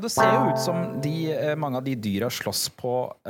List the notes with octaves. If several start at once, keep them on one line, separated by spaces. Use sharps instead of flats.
C3 A3